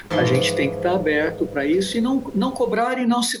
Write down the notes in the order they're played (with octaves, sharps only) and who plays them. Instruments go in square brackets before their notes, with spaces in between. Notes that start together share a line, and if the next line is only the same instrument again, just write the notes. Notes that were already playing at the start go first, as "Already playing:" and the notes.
[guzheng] G#2 E3 F3 B4 C6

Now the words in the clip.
A gente tem que estar aberto para isso e não, não cobrar e não se